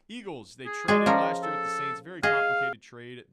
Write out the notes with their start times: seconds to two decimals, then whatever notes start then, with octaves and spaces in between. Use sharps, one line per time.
0.65 G#4
0.88 G#3 G#4 D5
1.06 F3 C#4 A#4
1.43 A4
2.23 G#4 D#5 F5